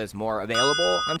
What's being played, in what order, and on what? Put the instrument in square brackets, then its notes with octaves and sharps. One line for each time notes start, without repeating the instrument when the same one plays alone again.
[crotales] D#6 F#6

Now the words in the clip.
is more available on